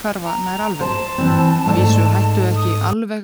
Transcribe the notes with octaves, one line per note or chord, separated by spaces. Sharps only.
A#5
C5 A5
E3 C4
G#2 A3 D5
D#6